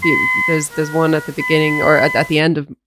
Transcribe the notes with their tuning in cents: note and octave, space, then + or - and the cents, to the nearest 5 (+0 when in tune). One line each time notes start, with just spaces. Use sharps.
C6 -45
A#4 +45
B5 +35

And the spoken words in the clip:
few there's there's one at the beginning or at, at the end of